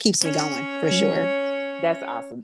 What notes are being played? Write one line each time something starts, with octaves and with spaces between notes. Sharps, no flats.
C#4 C#5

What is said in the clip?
keeps me going for mm-hmm. sure. That's awesome.